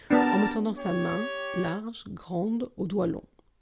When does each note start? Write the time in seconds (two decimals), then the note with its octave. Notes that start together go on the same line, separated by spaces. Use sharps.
0.11 G3 B3 D4 A#4 A5
0.78 G4 C#5